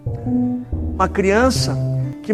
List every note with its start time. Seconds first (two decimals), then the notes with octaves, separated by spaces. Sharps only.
0.06 A#2
0.26 B3
0.72 D#2
1.55 C3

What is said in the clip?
Uma criança que